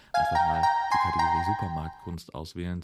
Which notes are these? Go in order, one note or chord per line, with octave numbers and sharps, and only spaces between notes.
F5 G#5
G5 A#5
G5 A#5
G#5 C6
G5 A#5